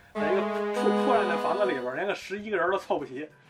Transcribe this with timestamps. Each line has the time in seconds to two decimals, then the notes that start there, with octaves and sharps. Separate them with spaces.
0.15 G#3 A3
0.76 B3